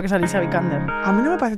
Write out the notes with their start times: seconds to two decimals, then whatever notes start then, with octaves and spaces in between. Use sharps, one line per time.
0.23 C#3 F3 G#3 D#4
0.88 G#3 D#4 A#4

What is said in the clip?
que es Alicia Vikander. A mí no me parece